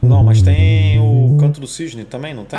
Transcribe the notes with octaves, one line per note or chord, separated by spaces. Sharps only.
B2
G2
A2
F#2
F#2
A2
G2
A2
B2
D3